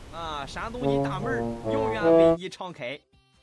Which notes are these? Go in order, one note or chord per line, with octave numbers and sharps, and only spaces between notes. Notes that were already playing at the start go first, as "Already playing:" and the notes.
C#3
A#2
A2
E3